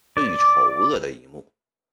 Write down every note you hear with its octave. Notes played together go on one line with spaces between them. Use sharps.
D5